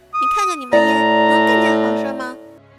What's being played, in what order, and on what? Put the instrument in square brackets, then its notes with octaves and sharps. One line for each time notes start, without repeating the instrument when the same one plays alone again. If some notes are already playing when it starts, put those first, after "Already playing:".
[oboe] D#6
[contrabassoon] A2 [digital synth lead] D5 [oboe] A#5